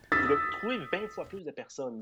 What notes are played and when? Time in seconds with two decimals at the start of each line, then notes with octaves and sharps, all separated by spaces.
0.12 D#6 E6 A6 B6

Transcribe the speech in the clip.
vous devez trouver 20 fois plus de personnes.